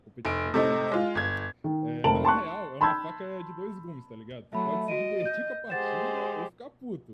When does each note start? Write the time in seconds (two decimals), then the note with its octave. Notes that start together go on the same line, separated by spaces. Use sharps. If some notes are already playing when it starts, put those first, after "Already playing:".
0.25 F1 D7
0.54 C3 A3 D#4
0.92 G#3 F4
1.15 G1 G#6
1.64 D#3
2.04 F1 C4 A#4 A5 D7 F#7
2.25 A5 C6 C#6 F#6
2.81 A5 B5 C6 E6 G6 G#6
4.53 F#3 A3 E5 B5
4.88 F#4 D#5 D7 D#7
5.26 G6
5.70 G#3 G4 C5 F#5 A6 E7